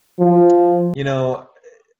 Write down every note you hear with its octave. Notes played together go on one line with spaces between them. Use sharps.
F3